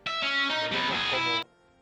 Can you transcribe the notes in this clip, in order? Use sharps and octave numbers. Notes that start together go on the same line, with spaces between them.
E5
C#4
D#4
F#3 B3
F#3 G#4
E4